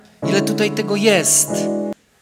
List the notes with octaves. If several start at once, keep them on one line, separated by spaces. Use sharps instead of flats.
D3 G#3 C#4 E4
E3 G#3 D4 F#4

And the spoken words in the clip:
ile tutaj tego jest.